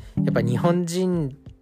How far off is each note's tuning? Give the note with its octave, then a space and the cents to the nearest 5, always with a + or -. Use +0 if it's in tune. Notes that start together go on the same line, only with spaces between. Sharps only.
D#3 -10 G3 -35 C#4 +25